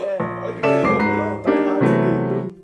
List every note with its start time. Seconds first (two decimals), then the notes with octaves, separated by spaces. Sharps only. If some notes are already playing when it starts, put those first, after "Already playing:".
0.20 A#1
0.63 C#3 A4 D5 E5 E7
0.83 F1 F#3 G#3 C4 D6 C7
0.99 G#2 B4 A#5 C7
1.46 A#3 D4 D#4 G4
1.80 C3 E3 F#3 A3 B3